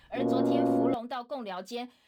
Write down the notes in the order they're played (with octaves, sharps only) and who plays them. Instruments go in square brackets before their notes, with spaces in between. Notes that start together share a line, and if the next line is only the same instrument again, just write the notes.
[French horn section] B2 A#3 C#4 F4